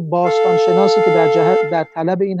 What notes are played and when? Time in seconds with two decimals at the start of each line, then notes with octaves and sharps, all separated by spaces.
0.25 A4 F5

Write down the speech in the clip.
باستان شناسی که در, در طلب این